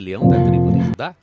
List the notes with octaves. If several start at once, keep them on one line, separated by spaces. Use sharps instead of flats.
F2 C3 F3 A#3
C3 F3 A3